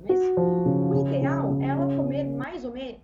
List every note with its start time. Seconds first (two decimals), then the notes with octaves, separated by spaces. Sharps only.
0.09 F#4
0.37 F3
0.66 C#3
0.93 C#3
1.21 C#3
1.50 C#3
1.78 C#4
2.06 C#4